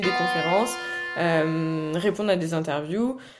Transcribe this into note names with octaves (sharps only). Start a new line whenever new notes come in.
B3 F4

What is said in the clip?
des conférences, euh, répondre à des interviews.